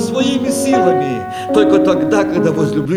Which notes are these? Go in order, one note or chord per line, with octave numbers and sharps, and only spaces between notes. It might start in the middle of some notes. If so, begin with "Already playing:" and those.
Already playing: F#3 G#3 A#3
B3
C#4
F#4
C#4
D#4
D#4
G#3
G#3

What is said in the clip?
своими силами. Только тогда, когда возлюблю